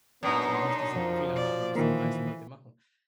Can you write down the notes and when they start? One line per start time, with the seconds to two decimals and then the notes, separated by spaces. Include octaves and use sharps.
0.23 F#2 B3 D4 D#4
0.54 C#5 C6
0.96 F2 F3
1.35 D5
1.75 A#2 D#3 E3 A#3